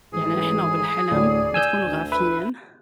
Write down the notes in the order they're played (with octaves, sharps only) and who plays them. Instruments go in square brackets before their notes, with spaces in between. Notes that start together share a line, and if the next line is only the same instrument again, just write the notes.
[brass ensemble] A1 G#2 E3 [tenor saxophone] G#4
[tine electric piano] D2 A2 [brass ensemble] D5
[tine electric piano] G#5 E6 G6
[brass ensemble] D2
[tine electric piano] B4 E5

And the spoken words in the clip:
يعني نحن وبالحلم بتكونوا غافيين